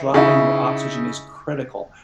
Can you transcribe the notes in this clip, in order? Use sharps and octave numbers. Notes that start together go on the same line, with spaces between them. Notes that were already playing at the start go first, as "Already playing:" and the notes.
C#3 D#4 E4